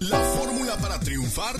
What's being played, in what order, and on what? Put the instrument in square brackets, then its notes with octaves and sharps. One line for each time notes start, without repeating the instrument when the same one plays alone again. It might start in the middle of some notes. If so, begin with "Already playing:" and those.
[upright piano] B3 E4 G4 C#5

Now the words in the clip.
la fórmula para triunfar